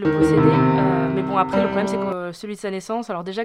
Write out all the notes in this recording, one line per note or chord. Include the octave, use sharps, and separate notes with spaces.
D#3
D#3
C3
C3
G3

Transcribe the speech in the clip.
le posséder. Euh, mais bon, après, le problème, c'est que euh, celui de sa naissance, alors déjà